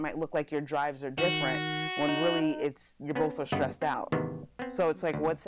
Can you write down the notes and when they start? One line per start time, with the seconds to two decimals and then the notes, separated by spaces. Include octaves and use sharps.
1.18 D#3 F#4
2.09 D#4
3.15 B3 C#4 B4
3.52 G1 G2 C#3 B3 D#5 F#5
3.82 C4
4.12 D#2 G#2 C3 D#3 E3 B3
4.59 B3 C4
5.14 D2